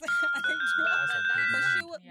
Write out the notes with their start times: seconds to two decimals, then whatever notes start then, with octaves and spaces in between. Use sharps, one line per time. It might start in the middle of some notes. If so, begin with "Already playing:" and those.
0.08 F6
0.44 F#6
0.60 G6
0.87 E7
1.10 G6
1.25 G6
1.38 B6
1.66 F#6